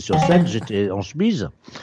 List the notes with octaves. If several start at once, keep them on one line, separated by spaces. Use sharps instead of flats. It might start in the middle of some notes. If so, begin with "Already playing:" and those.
D#3
C#4
F3